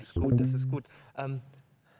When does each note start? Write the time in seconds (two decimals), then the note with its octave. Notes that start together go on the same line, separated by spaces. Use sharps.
0.16 F2
0.24 C#3
0.32 B2
0.39 C3